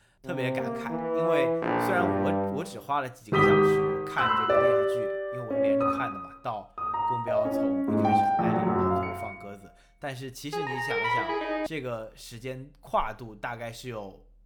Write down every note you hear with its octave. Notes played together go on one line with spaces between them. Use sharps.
C3
A#3
E3
A#1
G2
G#1 G4 D#6 B6 G7
B5 C6 E6 F#6
G4 D5
C#4
D#6
D#6
A#5
D#5
C#4
G#2
G5
A#1
F#3
F#2
F5
C#7
G#4
A#5
A#4
B5
E4
G#4
D#4